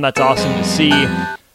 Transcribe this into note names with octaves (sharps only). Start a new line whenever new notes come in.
C#3 B3 A4 E6 C#7
F2 G3 G#3 B3 C5
E4 G4 G#5 A5 F#6 G6